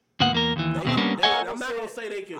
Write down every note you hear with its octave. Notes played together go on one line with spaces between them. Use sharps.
D2 G#2 A#3 B3 F#5
E2 A#3 A#4
D#2 E3
D#2 B2 C4
G3 A#3 B3 C#4 D4
A4 A#4 C#5 D#5 F#5 G#5